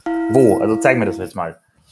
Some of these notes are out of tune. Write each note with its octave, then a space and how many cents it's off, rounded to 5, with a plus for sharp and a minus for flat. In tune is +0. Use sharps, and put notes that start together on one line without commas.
E4 +0 F5 +0